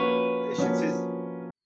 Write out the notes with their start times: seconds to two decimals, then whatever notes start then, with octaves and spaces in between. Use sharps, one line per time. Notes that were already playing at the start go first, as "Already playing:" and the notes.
Already playing: F3 A#3 C#4 F#4 B4 C#5
0.58 F3 A#3 C#4 F#4